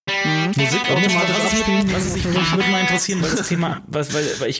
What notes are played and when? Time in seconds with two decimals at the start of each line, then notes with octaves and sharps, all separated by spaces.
0.09 G3
0.59 A3
0.72 B3
0.84 B3
0.96 B3
1.09 A3
2.36 E3
2.61 B3